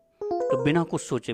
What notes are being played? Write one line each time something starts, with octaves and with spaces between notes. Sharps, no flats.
G#4
F4
B4
C5
A#4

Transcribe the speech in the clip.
तो बिना कुछ सोचे